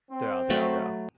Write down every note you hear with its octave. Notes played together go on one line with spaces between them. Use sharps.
C4
F#3 A3 B5